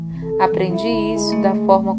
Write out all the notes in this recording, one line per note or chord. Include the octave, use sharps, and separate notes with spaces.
A4
E4
G#3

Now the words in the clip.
Aprendi isso da forma